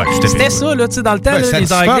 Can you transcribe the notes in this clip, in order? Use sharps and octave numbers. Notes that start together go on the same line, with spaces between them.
A2 G3 A3 C#4 B4 C6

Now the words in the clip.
Ouais, C'était ouais. ça, là, tu sais, dans le temps, Ouais, là, les Anglais.